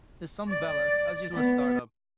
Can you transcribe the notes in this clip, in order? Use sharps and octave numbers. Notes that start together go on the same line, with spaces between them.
D5
B3